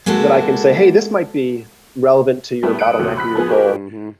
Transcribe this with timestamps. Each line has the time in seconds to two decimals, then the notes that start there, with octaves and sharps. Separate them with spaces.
0.06 G#3 A#3 C4 E4 F#4 A4
2.63 G3 A3 B3 E4
2.79 D#6 E6 F#6 C#7 D7
2.97 D2 C3 F#3 A#3
3.17 B5 F#6 B6
3.35 F3 B3 G#4
3.49 F#4 G4 A#4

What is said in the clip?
that I can say, hey, this might be relevant to your bottleneck or your goal. Mm-hmm.